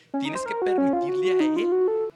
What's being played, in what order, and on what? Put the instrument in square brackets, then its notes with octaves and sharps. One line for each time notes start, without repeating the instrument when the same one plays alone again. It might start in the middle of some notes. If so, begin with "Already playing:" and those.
[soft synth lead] C#4
D#4
C5
A#4
F#4
C#4
F4
F#4
F#4
D#4
F4
F#4
A4